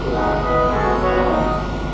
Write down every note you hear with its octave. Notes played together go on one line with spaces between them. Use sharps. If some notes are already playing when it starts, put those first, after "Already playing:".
A3 D#4 G#4 D#5 F#5
B3 E4 B4 D#5
G#3 B3 F#4 A4
B3 F#4 C#5
D#4 F#4 A4 D#5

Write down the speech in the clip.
design. Um,